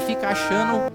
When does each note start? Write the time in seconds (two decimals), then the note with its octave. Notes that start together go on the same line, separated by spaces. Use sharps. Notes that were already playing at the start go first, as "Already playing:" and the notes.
Already playing: C4
0.30 D#4 A#4 D#5 G5
0.71 C4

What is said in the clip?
fica achando